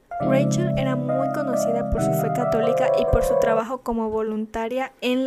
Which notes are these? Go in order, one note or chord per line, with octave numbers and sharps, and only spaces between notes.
F5
C#3 F3 G#3 C4 D#4 D5 E5
D#5 F5
D5 E5
C3 D#3 G3 E5 F#5
D#5 F5
D5 E5
C5 D5
B4 C#5
C5 D5
B4 C#5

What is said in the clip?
Rachel era muy conocida por su fe católica y por su trabajo como voluntaria en